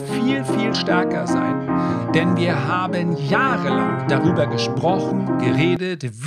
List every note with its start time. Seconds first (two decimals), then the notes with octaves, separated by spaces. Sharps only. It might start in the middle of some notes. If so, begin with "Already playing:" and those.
Already playing: C#3
0.09 G#3 C4
0.29 C3
0.48 G3 C4 D#4
0.68 F3
0.89 A#3 D#4
1.09 F3
1.28 C4 D#4
1.48 C#3
1.68 F3 C4 D#4
1.89 A#2
2.08 F3 C4 D#4
2.27 A#2
2.48 G3 C#4
2.68 D#3
2.87 G#3 C#4
3.08 C#3
3.28 G#3 C#4
3.47 F3
3.67 G#3 C4
3.88 C3
4.07 D#3 G#3
4.26 A#2
4.48 G3 A#3
4.67 C3
4.86 G3 A#3 D#4
5.07 C3
5.27 F3 C4 D#4
5.46 C3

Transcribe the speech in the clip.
viel, viel stärker sein. Denn wir haben jahrelang darüber gesprochen, geredet,